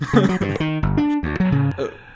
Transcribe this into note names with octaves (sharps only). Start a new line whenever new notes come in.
C#3
F#3
G2
D#3
G1
D4
D2
F#3
C#3